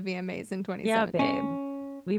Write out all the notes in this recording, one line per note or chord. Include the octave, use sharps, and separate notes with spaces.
C#4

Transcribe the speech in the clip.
VMAs in 2017. Yeah, babe. We